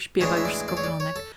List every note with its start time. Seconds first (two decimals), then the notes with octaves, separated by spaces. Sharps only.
0.20 A2 E3 G#3 D4 C#5
0.37 E5
0.45 D5
0.68 D5
0.77 C#5
0.84 D5
1.00 C#5
1.16 A4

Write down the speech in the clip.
śpiewa już skowronek.